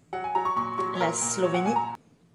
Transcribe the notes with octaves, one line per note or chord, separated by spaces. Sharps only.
F#3 F#5
G#5
F#3 A#5
C#6
A#2 C#6
F#3 C#6
C#5
A#2 A#4
A#2
F#3 C#5
F#5
A#2 G#5
A#5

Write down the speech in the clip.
La Slovénie,